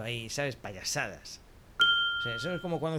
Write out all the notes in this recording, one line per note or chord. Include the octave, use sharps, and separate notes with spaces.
F6 G7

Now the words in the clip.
ahí, ¿sabes? Payasadas. Eso es como cuando